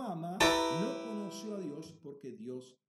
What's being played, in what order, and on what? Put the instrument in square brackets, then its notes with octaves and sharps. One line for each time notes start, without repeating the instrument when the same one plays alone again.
[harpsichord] E4 G4 B4 [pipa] A4 A#5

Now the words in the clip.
ama no conoció a Dios porque Dios